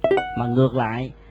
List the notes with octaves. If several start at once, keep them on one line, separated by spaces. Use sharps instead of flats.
E5
G4
F#5